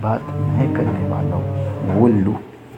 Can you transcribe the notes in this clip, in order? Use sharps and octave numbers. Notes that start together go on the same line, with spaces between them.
G2 D3
D#3
D3
C#3
G#2 D3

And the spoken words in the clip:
बात मैं करने वाला हूँ, वो लूप